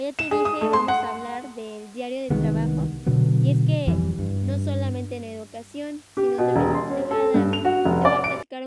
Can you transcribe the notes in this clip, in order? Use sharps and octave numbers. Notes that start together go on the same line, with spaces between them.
E7
G#4
D#6
A3
C6
F#5
C2 D#3 G#3 B3
B2 D3 F#3 B3
F2 E3 G3
G2
G4
B2
E1
C6
C#4
A4
G2
F7
F#4
F1
D5
D7